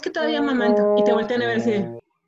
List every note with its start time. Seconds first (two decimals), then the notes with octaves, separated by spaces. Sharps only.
0.20 A#3
0.60 G#3
1.37 A#2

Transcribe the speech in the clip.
que todavía mamanto, y te voltean a ver así.